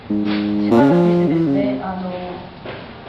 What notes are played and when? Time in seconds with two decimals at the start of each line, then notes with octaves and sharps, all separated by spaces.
0.10 G#2
0.25 G#2
0.71 A#2
0.81 C#3
0.91 F3
1.27 C#3
1.32 E3
1.47 C#3
1.62 C3